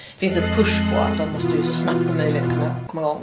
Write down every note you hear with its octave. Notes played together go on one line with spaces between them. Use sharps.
F2 G#3 A4 D#5 F#6 C7
B2 E3 B3 F4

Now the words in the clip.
finns ett push på att de måste ju så snabbt som möjligt kunna komma igång